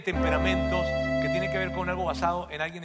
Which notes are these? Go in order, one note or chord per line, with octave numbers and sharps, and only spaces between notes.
D2 C4 E5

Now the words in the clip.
temperamentos, que tiene que ver con algo basado en alguien,